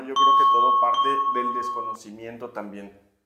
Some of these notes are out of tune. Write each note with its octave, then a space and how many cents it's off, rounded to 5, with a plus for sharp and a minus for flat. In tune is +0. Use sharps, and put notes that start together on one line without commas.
C#6 -15
C#6 +0